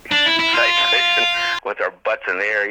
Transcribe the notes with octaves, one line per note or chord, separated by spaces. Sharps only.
D4
E4
E4
F4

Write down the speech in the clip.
Sight fishing with our butts in the air.